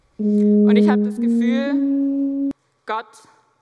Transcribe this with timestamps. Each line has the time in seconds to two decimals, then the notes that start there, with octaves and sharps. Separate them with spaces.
0.20 G#3
1.18 A#3
1.67 C#4